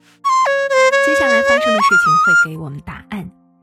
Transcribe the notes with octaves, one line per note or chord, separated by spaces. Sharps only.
C#6
C6
C#5
C#5
C5
C#5
D#5
C#6
F6
F6
D#6
F6